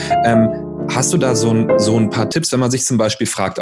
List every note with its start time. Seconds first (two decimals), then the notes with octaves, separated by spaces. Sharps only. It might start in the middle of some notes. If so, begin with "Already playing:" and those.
Already playing: D2 D3 F3 G#3
0.10 F5
0.33 D2 D3 F3 G#3 E5
0.78 D3 F3 A3 D4 A4
1.23 D3 F3 A3 D4 A4
1.69 F3 G#3 C4 E4 C5
2.15 G#3 C4 E4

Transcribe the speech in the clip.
Ähm, Hast du da so ein, so ein paar Tipps, wenn man sich zum Beispiel fragt